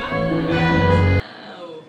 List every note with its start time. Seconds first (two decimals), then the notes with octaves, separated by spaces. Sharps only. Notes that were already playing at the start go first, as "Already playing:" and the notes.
Already playing: C#5
0.11 A1
0.30 E3
0.50 E2 B4
0.71 F#1
0.89 F#1 G#4